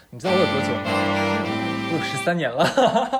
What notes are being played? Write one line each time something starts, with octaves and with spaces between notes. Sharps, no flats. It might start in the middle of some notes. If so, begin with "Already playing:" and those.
G2 F3 A3 D4 G4
G2 E3 G3 A#3 D4 C5
A#4
A2 G3 C4 G4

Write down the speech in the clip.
你知道我有多久吗？我想问问你，我有十三年了。